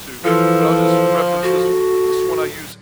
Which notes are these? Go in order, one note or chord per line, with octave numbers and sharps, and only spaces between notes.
E3 F3 A4
F#4 A4